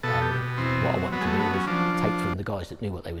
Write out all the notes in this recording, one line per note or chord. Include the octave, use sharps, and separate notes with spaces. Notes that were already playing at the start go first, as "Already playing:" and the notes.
B2 A4
G4
B2
E2 C4
F#3
F#3 B3
G#3
A3
F#3 B3
C#4
F3 D4
F3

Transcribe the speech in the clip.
Um, what I wanted to do was take from the guys that knew what they were